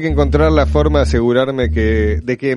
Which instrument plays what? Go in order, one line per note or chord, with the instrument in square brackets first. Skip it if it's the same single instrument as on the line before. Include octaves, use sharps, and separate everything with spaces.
[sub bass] D2
D#2